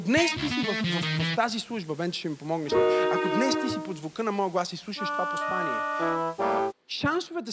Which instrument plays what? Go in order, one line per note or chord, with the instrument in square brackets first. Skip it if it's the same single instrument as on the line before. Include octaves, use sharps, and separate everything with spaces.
[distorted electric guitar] D#4
C#2
B3
A3
F3
D#3
E3
[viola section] D#4 [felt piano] F#4 A#4
[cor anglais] D4
[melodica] D#5
[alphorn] E3 [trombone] E4
[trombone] A2 [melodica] G3 A#3 [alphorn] G4